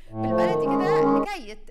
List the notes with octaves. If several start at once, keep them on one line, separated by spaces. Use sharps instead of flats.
A2
F3 A3
D#3
G#3 C#4
D#3
G#3 C#4